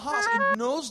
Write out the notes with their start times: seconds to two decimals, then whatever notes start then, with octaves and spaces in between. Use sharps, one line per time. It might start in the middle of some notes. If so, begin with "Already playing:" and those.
0.12 G#4
0.26 A#4
0.39 C#5